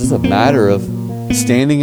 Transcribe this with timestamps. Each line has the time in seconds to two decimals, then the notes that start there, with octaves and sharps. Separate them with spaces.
0.03 A#2 C4
0.24 A#3 C4
0.45 A#2
0.67 F#3
0.88 A#2
1.09 A#3
1.30 A2 B3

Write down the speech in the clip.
is a matter of standing